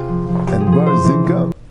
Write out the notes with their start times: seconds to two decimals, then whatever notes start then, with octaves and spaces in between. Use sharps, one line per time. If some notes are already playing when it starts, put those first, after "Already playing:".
Already playing: C3 F4 G#4
0.09 F3
0.29 F3
0.47 F3 G4
0.60 G#4
0.67 F3
0.72 G#4
0.86 E3 C5
1.04 E3
1.24 C3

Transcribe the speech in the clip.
And Bar Zinka,